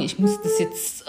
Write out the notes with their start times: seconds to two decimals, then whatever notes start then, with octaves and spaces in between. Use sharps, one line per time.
0.21 G#4
0.42 A4